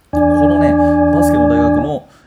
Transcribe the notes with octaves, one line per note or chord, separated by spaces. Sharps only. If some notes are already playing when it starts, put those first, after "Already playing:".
E2 D4 D5 G#5